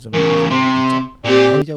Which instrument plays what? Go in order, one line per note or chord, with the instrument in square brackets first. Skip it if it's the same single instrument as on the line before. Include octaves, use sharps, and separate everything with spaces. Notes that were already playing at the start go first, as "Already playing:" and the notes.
[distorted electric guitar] E2 C#3 [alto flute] A#4
[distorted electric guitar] C3 [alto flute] C6
[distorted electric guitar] A#2 [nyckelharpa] C4 G4 [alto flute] D5